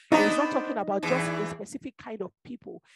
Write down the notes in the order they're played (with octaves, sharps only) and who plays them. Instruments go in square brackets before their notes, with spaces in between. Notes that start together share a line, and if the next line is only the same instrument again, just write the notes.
[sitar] B3 C4 D4 [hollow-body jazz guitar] D#4 D#5 A#5
[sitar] E2 E3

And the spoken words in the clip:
he's not talking about just a specific kind of people.